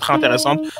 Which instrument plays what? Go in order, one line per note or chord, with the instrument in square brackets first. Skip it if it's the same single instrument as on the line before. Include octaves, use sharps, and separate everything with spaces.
[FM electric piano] D#4